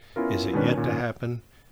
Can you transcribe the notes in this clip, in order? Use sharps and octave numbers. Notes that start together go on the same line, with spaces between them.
B3 C#4 E4 F4 A#4
B2 D#3 G#3 C#4 D4 B4
A#2 D#3 C#4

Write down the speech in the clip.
Is it yet to happen?